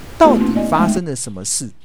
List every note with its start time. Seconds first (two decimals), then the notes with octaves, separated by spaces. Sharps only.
0.24 A3 B3 E4 F4 G4 B4
0.39 A#3 C#4 D#4
0.55 D5 D#5 G#5
0.76 G#3 A3 D#4 E5 G5